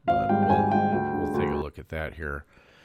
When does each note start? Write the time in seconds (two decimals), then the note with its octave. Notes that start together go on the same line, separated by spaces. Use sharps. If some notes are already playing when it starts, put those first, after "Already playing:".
0.07 G#1 F5
0.29 G#2 G3 G5
0.43 G5
0.50 G#1 G#5
0.71 G#2 G3 G5
0.92 D2 G5
1.13 D3 G#3
1.34 D2